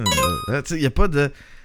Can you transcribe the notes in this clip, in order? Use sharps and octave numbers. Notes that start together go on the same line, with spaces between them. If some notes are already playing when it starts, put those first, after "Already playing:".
B5
C#5
C5
D#6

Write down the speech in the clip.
il n'y a pas de.